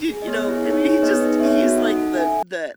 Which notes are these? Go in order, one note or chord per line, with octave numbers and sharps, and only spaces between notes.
G#4
D#5
B3 C#5
E4 G#4
D#4 C#5
G#4 C#5
B3 B4 D#5
D#4 G#4
B3 C#5 E5
F#4 A4
D#4 D#5 F#5
A4
C#4 E5 G#5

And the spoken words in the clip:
you, you know, I mean, he just, he's like the, the,